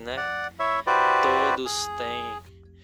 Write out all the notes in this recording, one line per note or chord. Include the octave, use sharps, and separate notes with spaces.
D5 F#5
E4 C#5 E5
E4 F#4 G4 B4 C5 D5
G#4